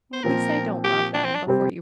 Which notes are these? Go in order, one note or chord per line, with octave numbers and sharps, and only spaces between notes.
C5
A#2 F3 C4 A#4
G4
D4
C4
D4
C3 G3 C4